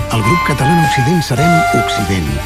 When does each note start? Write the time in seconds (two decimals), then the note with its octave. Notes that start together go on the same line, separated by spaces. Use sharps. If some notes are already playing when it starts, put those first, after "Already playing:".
0.23 C6
0.61 G#5
1.39 F5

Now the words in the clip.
el grup català Occident serem Occident,